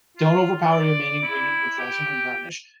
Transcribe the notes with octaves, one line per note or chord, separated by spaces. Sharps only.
F4
D5
E4
G4